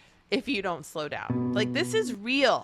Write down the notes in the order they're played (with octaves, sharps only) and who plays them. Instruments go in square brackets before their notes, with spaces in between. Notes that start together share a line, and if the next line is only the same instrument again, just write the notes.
[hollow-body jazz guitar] B2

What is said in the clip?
if you don't slow down. Like this is real.